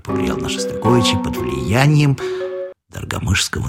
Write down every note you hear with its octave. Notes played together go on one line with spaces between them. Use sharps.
G3 C4 F#4 G4
B4
F#3 B3 C5 A5 A#5 C#6
F4 F#4
F#4
C#5